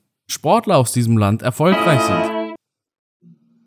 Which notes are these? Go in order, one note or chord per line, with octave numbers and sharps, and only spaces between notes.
A3 C#4 E4 F4 D#5